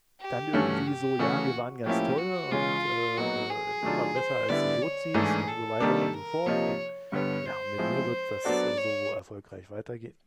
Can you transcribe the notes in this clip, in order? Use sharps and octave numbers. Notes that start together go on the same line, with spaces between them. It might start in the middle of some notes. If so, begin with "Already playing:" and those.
G4
G2 E3 A3 C#4 F#4
G4
C#3 E3 A3 C#4 F#4
A2 F3 A#3 C#4 E4 G4
F#4
C#3 E3 G#3 C#4 F4
A#2 F#3 B3 D#4 F#4
G#4
D#3 F#3 A3 D4 F4
C5
D3 G3 B3 E4 D5
C#5
G#2 E3 A3 D4 G#4
A4
C3 D#3 G3 A#3 D4
A#4
C3 F3 A#3 D#4 C#5
G2 D3 G3 B3 C#5
C5
A2 F3 G#3 C4 E4
F#3 B3 D4 F#4 A4 D5
C#5